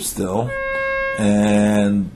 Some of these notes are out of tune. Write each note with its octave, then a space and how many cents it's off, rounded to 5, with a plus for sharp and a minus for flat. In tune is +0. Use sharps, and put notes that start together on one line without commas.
C#5 -45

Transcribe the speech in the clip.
still, and